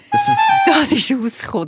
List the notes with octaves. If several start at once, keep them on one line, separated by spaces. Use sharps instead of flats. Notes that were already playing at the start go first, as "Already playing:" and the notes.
G#5
G#5
A5
G5